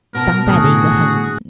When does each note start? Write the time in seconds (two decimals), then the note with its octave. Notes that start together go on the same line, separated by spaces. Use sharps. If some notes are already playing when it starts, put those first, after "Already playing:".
0.14 B2 A#4 A5
0.47 A2 D3 F#4 G#4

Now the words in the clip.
当代的一个很